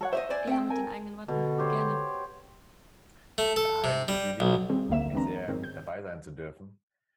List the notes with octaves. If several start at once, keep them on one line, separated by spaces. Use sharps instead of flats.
A4 C#5 F#5
C5 C#5 D#5 E5
C5 D5 G#5
C4 E5 G5
A4 A#4 G#5
B2 D3
G4 C5 C#5
A3
A4
C3
G3
B1
D#3 G3 C4 G4 G#4
G#1 D2 D3 A#3 E5 E7
E3 G#3 B3 C4 D4 A#5
G#2 D#3 C4 C#4
G6